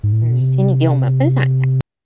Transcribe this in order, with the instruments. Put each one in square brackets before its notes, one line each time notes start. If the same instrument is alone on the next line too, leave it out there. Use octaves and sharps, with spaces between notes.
[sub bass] G#2
A2
A#2
B2
C3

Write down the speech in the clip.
嗯，请你给我们分享一下。